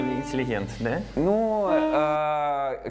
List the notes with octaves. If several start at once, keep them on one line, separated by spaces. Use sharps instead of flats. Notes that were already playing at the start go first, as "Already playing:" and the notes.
Already playing: D4
D#4